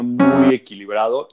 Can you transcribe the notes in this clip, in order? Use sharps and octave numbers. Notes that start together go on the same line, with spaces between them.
F2 C3 F#3 C#4